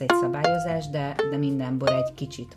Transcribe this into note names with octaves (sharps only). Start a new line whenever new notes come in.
F4
F5
A4
D#5